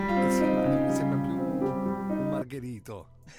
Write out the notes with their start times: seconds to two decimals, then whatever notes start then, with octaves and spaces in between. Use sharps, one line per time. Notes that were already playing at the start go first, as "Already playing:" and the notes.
Already playing: G3
0.08 F4
0.16 C4
0.40 D#4
0.65 C#3
0.89 G3
1.13 C#3
1.37 C4
1.61 G3 G4
1.86 G3
2.10 D#4